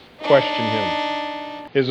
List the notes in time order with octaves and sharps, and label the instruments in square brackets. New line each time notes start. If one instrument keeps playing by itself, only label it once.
[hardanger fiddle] D4 D#4